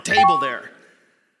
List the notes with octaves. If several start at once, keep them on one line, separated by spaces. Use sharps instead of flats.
A6
G5
C#6